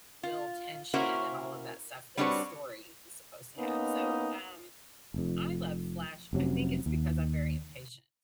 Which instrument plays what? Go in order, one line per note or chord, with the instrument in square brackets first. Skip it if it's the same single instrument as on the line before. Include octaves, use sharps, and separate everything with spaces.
[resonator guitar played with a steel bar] F4
A#3 C#4 E4 F#4 A#4 C5
G3 C4 D4 F#4 B4 C#5
[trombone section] A#3 B3 C#4 D#4
[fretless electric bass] F1 F2
F1 C3 F#3 C#4
D#2